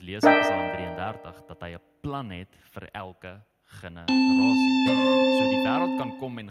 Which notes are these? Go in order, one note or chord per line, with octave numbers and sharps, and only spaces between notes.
D4 A#4 D#5 E5 G5
C4 A5
C#4 C5 D5